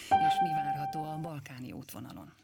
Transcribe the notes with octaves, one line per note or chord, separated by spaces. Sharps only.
G5